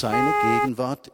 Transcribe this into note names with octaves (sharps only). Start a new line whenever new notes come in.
G#4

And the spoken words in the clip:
seine Gegenwart